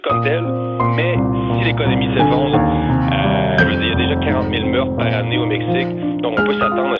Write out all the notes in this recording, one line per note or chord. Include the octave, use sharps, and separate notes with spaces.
A#2 D#6
C4
A#2 C6
C2
A#2
C2
D3 G#5
D#2
C3
G3
F2 G6
F1
G#2
C4
A#2
D#4
F3
D4
G#3 F6
D#6
F4